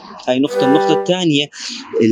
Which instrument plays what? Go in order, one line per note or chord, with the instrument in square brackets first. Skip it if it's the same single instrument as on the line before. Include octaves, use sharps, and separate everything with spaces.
[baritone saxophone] G3 [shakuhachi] B4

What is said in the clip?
هاي نقطة. النقطة الثانية